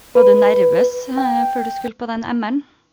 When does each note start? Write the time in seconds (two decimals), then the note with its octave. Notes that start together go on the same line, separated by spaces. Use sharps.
0.15 B4
1.18 G5